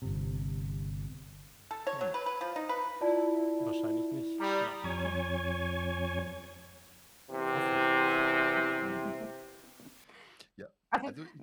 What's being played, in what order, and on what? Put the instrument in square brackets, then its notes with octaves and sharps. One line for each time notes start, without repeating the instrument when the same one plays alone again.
[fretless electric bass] G1 C3
[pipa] A4
C#5
F#3
B4
B4
F3
D#4
B4
[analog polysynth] E4 [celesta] F4 D5 A5
[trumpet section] G3 [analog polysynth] A#5 B5 D#6
[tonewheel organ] F2 C#5 G#5
[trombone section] E2 C3